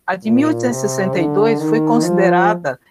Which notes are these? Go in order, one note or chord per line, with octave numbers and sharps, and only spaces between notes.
A#2
C3
D3
D#3
F3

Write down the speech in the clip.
a de 1862 foi considerada